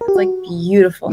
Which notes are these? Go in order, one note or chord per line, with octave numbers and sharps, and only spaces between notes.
A#4
G4
F#4